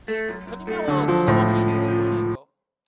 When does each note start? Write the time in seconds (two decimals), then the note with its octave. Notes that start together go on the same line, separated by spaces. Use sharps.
0.08 A3
0.28 F#2
0.47 F#2
0.67 A3
0.88 D3 F#3
1.08 F3 F#3
1.28 C#2 A2
1.48 F3
1.68 C#4
1.88 F3
2.07 C#2